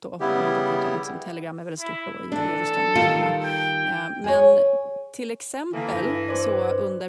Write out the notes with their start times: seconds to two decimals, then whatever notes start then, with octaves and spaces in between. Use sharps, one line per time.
0.20 C#3 G3 B3 E4 G4
1.80 E4
2.32 E3 D4 A4
2.95 D#3 G3 F4
3.44 G5
4.24 G#4 C#5
5.73 D3 E3 A#3 E4 A4
5.92 G2 A#6
6.29 B4 C5 D5